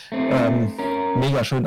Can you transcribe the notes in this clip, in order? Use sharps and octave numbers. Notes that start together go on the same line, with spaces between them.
A3 C4
C#4 A#4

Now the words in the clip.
ähm, mega schön.